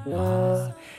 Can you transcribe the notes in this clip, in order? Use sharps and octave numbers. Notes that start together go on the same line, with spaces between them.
C#3
F3
F#3